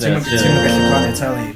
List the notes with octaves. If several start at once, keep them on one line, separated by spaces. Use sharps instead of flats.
F2 A#2 A#5 G6
D4